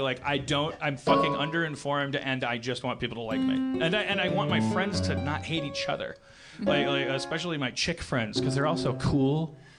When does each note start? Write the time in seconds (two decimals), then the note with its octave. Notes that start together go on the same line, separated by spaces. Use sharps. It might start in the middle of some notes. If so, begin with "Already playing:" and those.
1.07 D#3 C#4 A4 F#5 B5 C#6
3.31 C4
3.74 F#4
4.12 G3
4.28 D3
4.49 A2
4.71 G#3
4.93 F#2
5.17 G5
5.57 C#5
6.67 C#4 F4
8.36 C3 F#3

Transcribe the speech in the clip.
like I don't I'm fucking underinformed and I just want people to like me and I and I want my friends to not hate each other mm-hmm. like like especially my chick friends because they're all so cool